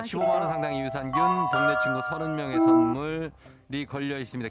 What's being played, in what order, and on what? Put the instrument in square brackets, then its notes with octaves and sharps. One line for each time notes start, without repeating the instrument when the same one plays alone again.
[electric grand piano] E5 [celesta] G5
[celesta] F#5 [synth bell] B5 C#6
[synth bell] D#5 D6 [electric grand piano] F6
[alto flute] E4 [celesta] G5 E6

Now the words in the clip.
아, 15만 원 그만이죠. 상당의 유산균, 동네 친구 30명의 선물이 걸려 있습니다.